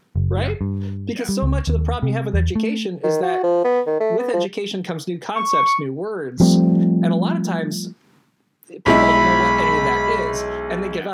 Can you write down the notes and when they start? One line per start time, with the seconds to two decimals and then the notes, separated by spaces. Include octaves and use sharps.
0.16 F#1
0.61 G2
1.29 G3
1.42 C#2
1.67 D#2
2.03 C3
2.34 E2
2.55 A3
3.03 D#3
3.23 F#4
3.43 F3
3.64 B3
3.87 D#3
4.00 A3
4.19 B3
4.34 F3
5.35 C#6
6.40 F3 G3 A3 C4
8.86 B1 G#3 E4 B5